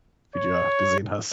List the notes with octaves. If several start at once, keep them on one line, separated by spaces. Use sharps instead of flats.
C#5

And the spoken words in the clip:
wie du ja gesehen hast.